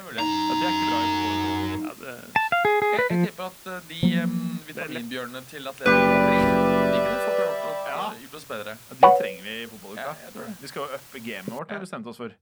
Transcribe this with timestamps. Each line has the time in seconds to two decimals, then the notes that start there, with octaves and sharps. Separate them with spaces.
0.19 F#2 D#4 A#5
2.36 A5
2.52 F5
2.65 G#4
2.82 G#4
2.99 B4
3.10 F3
4.03 F3 F#3 A#3
5.86 F#1 G3 G4 B4 D5 E5
9.03 B4 C#5 F#5